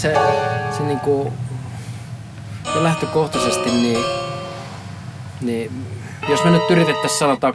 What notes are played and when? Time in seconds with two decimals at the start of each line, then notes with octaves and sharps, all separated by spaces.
0.14 G#4 A4 C#5 D5 F#5 G5
2.65 B3 D4 D#4
2.97 D#3
3.34 F3 F#3 A#3 D#4 G4
3.67 C5 E5 G#5 C#6
3.95 F4 G4 C5 C#5
6.23 A4 D#5 A#5 B5